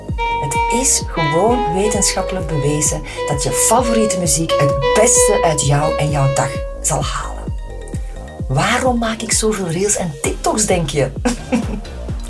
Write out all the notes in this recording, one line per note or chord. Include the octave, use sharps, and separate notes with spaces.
A#4
A#4
E4
G#4
B4
C#5
B4
B4
B4
C#5
C#5
B4
B4
C#5
C#5